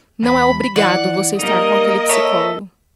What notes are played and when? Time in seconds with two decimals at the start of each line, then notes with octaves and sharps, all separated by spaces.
0.23 E2 B5
0.76 E3 D5 F#5
1.39 G3 A#3 D#4 A#4 D#5
2.09 A4 C#5 E5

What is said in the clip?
não é obrigado você estar com aquele psicólogo.